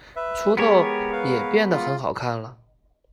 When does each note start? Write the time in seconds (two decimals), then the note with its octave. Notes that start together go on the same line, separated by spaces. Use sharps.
0.16 B4 E5
0.57 G#3 B3 G4 A#4 C#5
1.12 B4 F5
1.71 F4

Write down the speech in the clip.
锄头也变得很好看了。